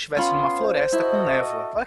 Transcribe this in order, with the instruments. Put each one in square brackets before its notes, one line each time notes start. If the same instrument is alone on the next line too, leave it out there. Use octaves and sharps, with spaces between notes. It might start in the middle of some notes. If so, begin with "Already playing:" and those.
[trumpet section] B3 F5 C6 [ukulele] C#4 F4 B5
[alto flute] C5
[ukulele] E4 [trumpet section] F#4 A4 D#5